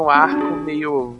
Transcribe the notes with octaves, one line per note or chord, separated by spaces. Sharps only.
C#4
F#4
D4
G#4